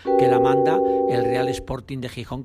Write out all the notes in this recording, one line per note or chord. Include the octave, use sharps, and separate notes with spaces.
C#4 F#4 G4 A#4 B4 G5